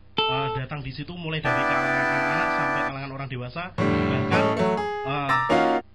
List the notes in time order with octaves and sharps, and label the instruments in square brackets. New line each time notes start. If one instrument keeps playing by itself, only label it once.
[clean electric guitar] A4
[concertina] B3 D4 E4 D5 G5 A5
[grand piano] A2 D3 G3
A2 C#4 A4 D#5
F#3 A3
G#4
A#5 D6 E6 A6 A#6
A#3 C#4 D#4 F4 F#4 F5